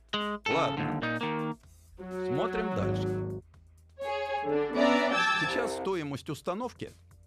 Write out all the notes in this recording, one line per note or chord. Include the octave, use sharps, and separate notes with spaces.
G#3
C#3 A4
D#2 D3
A#2 D#4
D#3 A#3
F#3
G#1
G#4 C#5
D3 D4
B3 C#4 D4 D5 E5 A#5
G5 A5 D6 E6 G#6 A6
C2